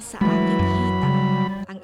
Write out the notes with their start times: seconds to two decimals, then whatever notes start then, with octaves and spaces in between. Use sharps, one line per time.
0.21 E3 F#3 G#3 A3 B5
0.59 F#2
1.03 C#3 G3